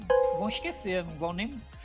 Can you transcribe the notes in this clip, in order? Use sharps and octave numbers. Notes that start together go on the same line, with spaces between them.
B4 C5 G#5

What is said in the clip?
vão esquecer, não vão nem.